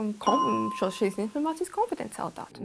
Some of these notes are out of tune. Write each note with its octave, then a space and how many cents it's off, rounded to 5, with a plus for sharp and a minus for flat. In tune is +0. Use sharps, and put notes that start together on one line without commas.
C6 -10